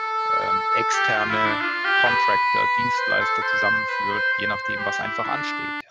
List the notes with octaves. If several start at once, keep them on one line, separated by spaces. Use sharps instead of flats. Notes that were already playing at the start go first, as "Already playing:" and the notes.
Already playing: A4
A4
G4
F4
E4
D4
F4
G4
B4
C5
A4
C5
C5
B4
C5
C5
C5
C5
G4
E4
D4